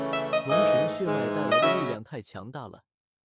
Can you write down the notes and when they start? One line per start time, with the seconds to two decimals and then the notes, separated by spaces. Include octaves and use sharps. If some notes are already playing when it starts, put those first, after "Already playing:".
Already playing: C#3 E3 A3 C#4
0.12 E5
0.31 D#5
0.50 G#2 E3 A3 D#5
1.06 G#2 E3 G#3
1.51 D#5
1.62 C#3 F#3 C#4 E5